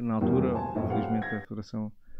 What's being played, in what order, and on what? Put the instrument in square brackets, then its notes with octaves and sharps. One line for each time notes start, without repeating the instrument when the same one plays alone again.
[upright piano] E2 G2 B2 D#3 G3 A#3
C5 G#5 A5
F1 A#1 F#2 A2
G4 B4 C5 F5 F#5
G#6 A#6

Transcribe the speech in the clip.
Na altura, felizmente, a Federação